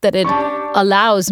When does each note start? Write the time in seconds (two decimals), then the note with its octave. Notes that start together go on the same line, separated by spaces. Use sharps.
0.24 C#4 D4 G4 A5 C#6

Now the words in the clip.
that it allows